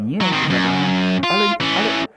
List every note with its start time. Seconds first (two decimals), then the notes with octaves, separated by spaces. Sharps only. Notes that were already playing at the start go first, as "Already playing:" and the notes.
0.21 F#3
0.33 D#3 C4
0.50 F#2
1.23 F4
1.61 E3 C#4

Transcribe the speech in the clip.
nie otec Abraham, ale, ale